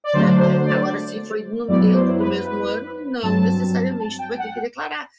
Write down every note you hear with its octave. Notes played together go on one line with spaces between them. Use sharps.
D5
D3 F#3 A3 D4 C5
C5
D5
F#2 F#3 B3 E4 D5
C5
B4
B4
G2 F#3 C4 A5
A5
G5
F#5